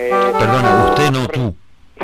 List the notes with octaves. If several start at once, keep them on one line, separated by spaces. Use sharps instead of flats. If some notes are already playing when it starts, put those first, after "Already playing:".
G3 G4
G3 A4
G4
G3
F#4
E3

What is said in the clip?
Eh, Perdona, usted no, tú.